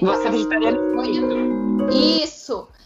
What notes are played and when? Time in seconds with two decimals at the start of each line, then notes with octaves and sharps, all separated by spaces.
0.08 D#4 A#4 C5
0.36 D#4
0.64 F#4 B4 C#5
0.94 B3
1.22 B3 A#4 C5
1.50 G#3
1.79 D#4 C#5
1.88 C5
1.98 B4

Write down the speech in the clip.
Você é vegetariano estrito. Isso.